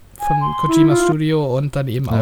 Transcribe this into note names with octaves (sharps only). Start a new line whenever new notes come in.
G#5
C6
E4
F4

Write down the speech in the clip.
von Kojimas Studio und dann eben ja.